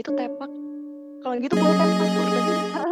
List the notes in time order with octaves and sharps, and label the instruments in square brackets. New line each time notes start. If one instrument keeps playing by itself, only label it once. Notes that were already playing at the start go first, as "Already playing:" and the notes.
[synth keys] D4 C#5
[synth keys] F#3 A#3 C#4 [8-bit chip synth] G#4 D#5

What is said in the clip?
gitu tepak. Kalau gitu bolpen satu itu aja udah.